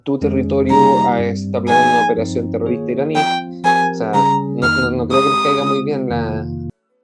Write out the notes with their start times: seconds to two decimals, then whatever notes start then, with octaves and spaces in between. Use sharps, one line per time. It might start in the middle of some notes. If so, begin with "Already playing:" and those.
0.21 F2 D#3 G#3 C#4 G#4
0.70 C3 G3 A#3 D#4 G4 A#5
1.19 G2 G3 C4
1.68 F3 A#3 D#4 G#4 C#5 G#5
2.18 G2 F3 C4 D#4
2.66 D#3 A#3 F4 G#4 C#5
3.15 F3 C4 F4 G5
3.64 F3 C4 G4 A#4 G#5
4.14 C#3 G3 C#4 G#4 A#5
4.62 F2 D#3 A#3 D#4 F6
5.11 G#3 C4 G4 D#6
5.61 C#3 G#3 C4 F4
6.10 F2 C3 D#3 A#3 F4